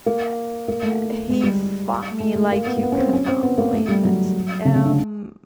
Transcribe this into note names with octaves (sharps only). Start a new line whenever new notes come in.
A#3
A#3
A3
G#3
G3
A3
G#3
A#3
B3
A#3
B3
C#4
C4
C#4
C4
B3
A#3
A3
G3
F#3
C#3
C#3
D3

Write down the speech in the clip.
He fought me like you cannot believe it. Um,